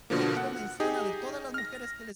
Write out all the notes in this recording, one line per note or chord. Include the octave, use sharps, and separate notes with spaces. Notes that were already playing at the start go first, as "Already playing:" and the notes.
B2 D3 F3 A#3
F#5
D#4 G4 G#4 D#5
F6 A#6